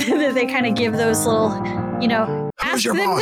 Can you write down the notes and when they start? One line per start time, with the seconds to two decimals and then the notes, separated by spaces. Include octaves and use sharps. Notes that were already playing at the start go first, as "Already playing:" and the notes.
Already playing: D4
0.10 C4
0.26 C4
0.43 C4
0.60 A#2
0.76 G#2
0.93 D#3
1.10 G#2
1.26 A#1
1.43 G3
1.60 A#1
1.77 A#1
1.93 A#2
2.09 G3
2.27 D3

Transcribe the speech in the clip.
that they kind of give those little, you know, Who's ask them boss?